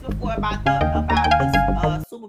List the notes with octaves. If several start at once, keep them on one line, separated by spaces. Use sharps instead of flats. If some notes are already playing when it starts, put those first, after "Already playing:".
G#1
G#1
G#1
G#1
C#3 F5 G#5
D#2 D#5 G5
D#2
D#2 A#5
G#5
D#2 G5
F5 G#5
C#3
G1 F5 G#5
G1
D#3